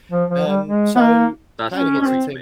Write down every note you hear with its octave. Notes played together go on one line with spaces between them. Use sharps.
F3
F3
G3
G#3
B3
A#3
C#4
C#4
C4